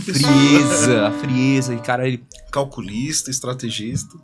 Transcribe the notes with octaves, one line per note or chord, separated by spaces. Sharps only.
B3 D4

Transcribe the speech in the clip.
Frieza, a frieza, e cara, ele Calculista, estrategista.